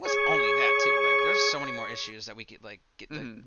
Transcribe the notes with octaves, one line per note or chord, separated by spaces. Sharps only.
G#4 C#5 C#6